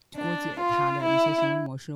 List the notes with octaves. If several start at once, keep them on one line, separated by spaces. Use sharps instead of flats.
D4
F4
E4